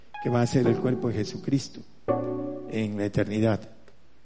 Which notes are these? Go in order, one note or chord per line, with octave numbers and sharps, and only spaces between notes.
G#5
D3 E3 F3 A3 F#4 G4
A#2 C4 D4 F#4 C#5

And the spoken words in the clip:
que van a ser el cuerpo de Jesucristo en la eternidad.